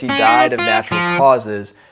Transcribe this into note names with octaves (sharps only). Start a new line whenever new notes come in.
C#4
D#4
F4
F3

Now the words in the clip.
he died of natural causes,